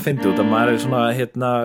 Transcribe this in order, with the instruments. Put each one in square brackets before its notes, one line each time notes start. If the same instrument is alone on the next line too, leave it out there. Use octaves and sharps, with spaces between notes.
[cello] A#3 D4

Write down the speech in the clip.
fyndið út að maður er svona hérna,